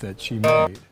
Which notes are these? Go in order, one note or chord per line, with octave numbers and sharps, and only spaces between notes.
D#3 A#3